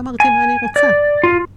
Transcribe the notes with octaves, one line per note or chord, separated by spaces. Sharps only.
G#5
D5
F4